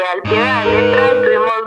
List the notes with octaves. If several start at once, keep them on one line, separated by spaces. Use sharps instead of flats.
G#2 D#4
A#4 B4